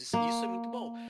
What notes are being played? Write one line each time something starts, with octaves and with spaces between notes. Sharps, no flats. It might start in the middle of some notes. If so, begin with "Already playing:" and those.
A#3